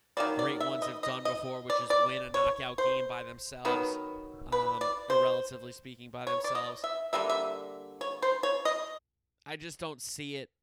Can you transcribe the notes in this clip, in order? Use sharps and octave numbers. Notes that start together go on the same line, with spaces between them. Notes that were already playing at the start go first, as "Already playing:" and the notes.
D#3 F#3 A#3 D5
D5
E5
D#5
D#5
D#5
D5
D5
C#5
C5
D#3 F#3 B3
B4
D5
C5
C#5
D5
D#5
E5
D3 G3 A#3 E5
E5
C#5
C5
C#5
D#5